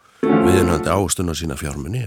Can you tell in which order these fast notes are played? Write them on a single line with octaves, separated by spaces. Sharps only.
A3 F#4 C#4 F3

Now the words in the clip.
viðnöndi ástun á sína fjármunni.